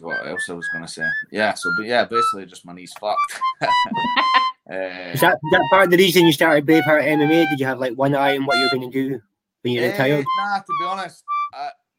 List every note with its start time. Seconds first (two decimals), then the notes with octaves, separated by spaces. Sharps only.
0.11 G6
0.36 A6
0.62 G#6
1.01 G#6
1.12 A6
1.39 G6
1.63 F6
2.14 E6
3.16 D6
3.41 C6
3.67 B5
3.94 A#5
4.05 B5
4.17 C6
5.20 B5
5.44 A#5
5.52 B5
5.59 A#5
6.20 A5
6.46 F5
6.71 F#5
7.11 G#5
7.22 G5
8.24 F#5
8.48 F5
10.26 C6
10.70 D6
10.77 C#6
11.29 D6